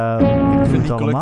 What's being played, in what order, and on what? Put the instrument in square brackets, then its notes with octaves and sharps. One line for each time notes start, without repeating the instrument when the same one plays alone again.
[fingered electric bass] A1 F2 A#2 [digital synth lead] C#4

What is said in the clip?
eh, ik, Ik doe vind het die allemaal.